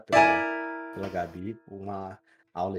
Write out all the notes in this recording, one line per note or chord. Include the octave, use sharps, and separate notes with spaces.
E4 A#4 D5 G#5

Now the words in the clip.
pela, pela Gabi, uma aula